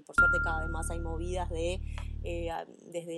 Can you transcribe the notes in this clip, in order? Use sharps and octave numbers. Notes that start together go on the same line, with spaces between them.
D1 F6